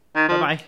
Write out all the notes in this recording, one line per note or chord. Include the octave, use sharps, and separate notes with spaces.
D#3
F3